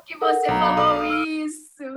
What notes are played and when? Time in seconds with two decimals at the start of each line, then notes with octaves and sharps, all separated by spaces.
0.21 A4 A#4 F#5
0.48 B1 C#5 A#5
0.62 F5 B5
0.77 A4 F5 D#6
1.10 E6 F6 D7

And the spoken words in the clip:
que você falou isso,